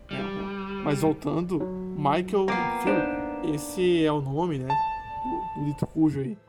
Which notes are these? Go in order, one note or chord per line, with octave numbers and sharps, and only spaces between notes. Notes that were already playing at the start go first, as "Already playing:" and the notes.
G3
F#3
F3 A#3 B3 G5 A#5 D6 C7
D4 D#4 B4 C5
A5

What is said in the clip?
Real, real. Mas voltando, Michael Fury. Esse é o nome, né? Do, do dito cujo aí.